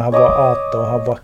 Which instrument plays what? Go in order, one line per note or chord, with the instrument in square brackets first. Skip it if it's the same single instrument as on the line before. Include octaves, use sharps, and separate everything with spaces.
[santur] C#5 D#5 D6 D#6